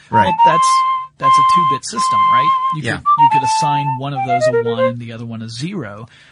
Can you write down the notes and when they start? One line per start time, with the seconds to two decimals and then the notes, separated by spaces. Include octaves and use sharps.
0.13 A#5
0.25 A5
0.38 A#5
0.50 C6
1.23 C6
1.96 C6
3.06 D6
3.18 A#5
3.30 A5
3.43 A5
4.16 G5
4.28 F5
4.40 D#5
4.52 A#4
4.64 A#4
4.77 C5